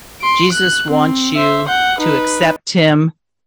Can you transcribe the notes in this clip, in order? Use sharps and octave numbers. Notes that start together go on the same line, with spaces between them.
C6 D7
F#6
C4
C5 E5
F#5 G6
D#4 B4